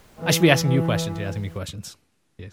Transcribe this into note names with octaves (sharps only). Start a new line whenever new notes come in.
E3